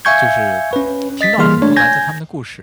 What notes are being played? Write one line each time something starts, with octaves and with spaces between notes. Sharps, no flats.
E5 F5 G#5 C#6 G6 G#6
C#4 B4
D#5 A6 B6
E3 G3 A#3 G#4 C6 F6
A3 D4 C#5
G#5 G6 G#6 A#6